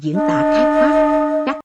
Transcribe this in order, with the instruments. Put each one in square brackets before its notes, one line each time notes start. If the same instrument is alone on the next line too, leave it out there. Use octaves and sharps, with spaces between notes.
[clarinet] D4 [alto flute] D#5